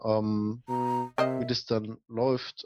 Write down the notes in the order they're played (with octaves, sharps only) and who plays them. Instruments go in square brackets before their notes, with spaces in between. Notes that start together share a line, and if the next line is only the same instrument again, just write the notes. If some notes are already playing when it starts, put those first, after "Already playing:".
[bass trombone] B2 [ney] A#5
[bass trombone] C3 [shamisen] A#4 C5 D#5 [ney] E5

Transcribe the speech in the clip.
ähm, wie das dann läuft.